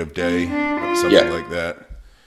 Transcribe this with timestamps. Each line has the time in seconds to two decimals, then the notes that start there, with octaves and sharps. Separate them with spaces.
0.19 C4
0.50 D4
0.81 F4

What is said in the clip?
of day? Something yeah. like that